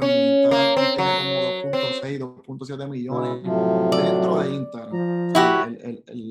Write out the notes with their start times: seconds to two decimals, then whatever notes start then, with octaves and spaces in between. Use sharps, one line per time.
0.02 C#4
0.51 A#3
0.77 C4
0.98 F#3
1.73 C4
3.10 B2 G#3 E4
3.43 A2 C3 F3 F#3
3.92 D5
4.92 F3 A#5
5.35 E4 F#4 G4